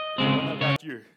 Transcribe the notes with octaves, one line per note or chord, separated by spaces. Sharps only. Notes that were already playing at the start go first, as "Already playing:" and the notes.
Already playing: D#5
C#3 G#3 C4
C#3 C#5